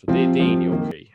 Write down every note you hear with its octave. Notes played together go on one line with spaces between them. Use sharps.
C3 F3 C4 F4
C3 F3 C4 F4
D#3 A#3